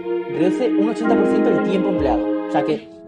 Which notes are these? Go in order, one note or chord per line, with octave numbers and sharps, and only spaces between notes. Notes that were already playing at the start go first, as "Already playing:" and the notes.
Already playing: F4 A#4
D#4 G#4
G#3 C4 D#4 F4 G#4 A#4 D#5
G#4 C5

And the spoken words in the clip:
reduce un 80% el tiempo empleado. O sea que